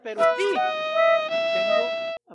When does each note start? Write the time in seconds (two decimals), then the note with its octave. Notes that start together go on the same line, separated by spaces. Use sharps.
0.18 B4 E5
0.55 D#5 F#5
0.93 E5
1.30 E5
1.68 D#5